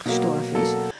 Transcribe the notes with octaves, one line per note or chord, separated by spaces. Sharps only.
B2 F#3 A#3
B2 F#3 A#3 A4